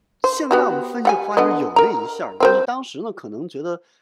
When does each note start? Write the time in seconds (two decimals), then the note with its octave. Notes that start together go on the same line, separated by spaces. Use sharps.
0.24 C5
0.51 B3 F#4 G4
1.05 G3 F#5 G#5
1.37 D3 B3 D#5
1.76 A#4 A#5
2.40 C4 A#4 C5